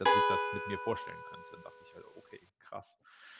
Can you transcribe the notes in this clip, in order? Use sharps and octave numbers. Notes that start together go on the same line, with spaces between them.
G#4 B4 B5